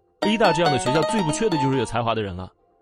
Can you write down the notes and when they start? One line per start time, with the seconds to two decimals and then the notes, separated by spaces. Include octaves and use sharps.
0.22 D#4 A#5
0.44 D#4 A5
0.65 F#3 F#5
0.86 A3 D#5
0.95 F5
1.02 D#5
1.09 A3
1.19 A#5
1.29 D#4
1.52 F3 A5
1.72 A#3